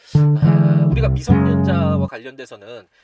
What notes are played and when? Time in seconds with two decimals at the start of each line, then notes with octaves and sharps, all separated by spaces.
0.15 D3
0.42 D3 E3 G#3
0.92 C2
1.29 F#2 C#3 G#3